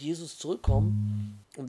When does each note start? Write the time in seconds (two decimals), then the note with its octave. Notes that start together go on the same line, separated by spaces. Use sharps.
0.67 G#2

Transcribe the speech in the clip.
Jesus zurückkommen und